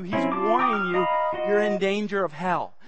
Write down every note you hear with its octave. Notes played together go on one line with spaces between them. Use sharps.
C4 C#4 E4
F4 A5 D6
G5 A#5 D6 D#6
F6
D#5 F5 A#5 B5 D#6
F4 F#4 D#5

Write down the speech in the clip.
He's warning you you're in danger of hell.